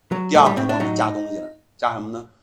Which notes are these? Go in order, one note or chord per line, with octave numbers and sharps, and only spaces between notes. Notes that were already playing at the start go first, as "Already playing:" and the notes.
F#3
A2 A3
G3
A2 C4
D4
F#3 D#4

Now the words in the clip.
第二步往里面加东西了，加什么呢？